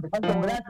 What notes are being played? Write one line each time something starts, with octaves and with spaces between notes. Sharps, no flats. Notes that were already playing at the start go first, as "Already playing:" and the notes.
F3
G3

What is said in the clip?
¿Te falta un brazo?